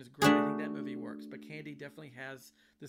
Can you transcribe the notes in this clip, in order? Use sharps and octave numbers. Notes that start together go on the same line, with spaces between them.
A3 D4 F#4 G#4